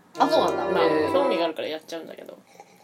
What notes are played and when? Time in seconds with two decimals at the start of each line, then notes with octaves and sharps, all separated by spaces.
0.16 D#3 F4
0.33 F#2
0.49 G3
0.65 F#2
0.81 D#3 E4
0.97 G2
1.14 F#3